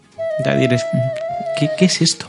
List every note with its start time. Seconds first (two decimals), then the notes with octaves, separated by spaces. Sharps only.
0.18 E5
0.30 D#5
0.42 E5
1.13 D#5
1.21 E5
1.28 F5
1.46 E5
1.65 D#5
1.78 D#5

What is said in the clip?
Ya diréis, ¿qué, qué es esto?